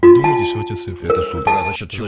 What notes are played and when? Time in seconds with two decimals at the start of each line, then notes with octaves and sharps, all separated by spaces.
0.03 F4
0.24 A5
1.10 A#4
1.47 A5